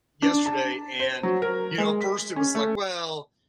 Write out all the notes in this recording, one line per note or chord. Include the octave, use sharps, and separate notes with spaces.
D4
A5
C5
F#3
A#4
G#3
B6
C#4
A3